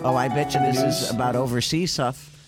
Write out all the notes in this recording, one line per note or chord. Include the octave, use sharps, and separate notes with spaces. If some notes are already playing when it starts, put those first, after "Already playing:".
Already playing: C#3 E3
G#5
C#3 F#5
F#5
F#3 E5
C#3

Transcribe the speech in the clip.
Oh, I bet you this news. is about overseas stuff.